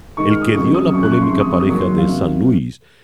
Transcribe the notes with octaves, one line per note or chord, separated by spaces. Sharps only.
G#2 D#3 G#3 C#6
F6
D#6
F2 C#3 F#3 A#3 C#6
D#6
F#2 C#3 F3 C#6
F#6
C#6
C6
C3 F3 G#3 C#6
D#6
C#6
D#6
G#2 F#3 A#3 C#6
C6
F5
C3 F#3 A#3